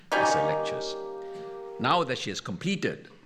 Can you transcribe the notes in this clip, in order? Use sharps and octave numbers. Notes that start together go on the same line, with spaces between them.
G3 A#3 C#4 D#4 G4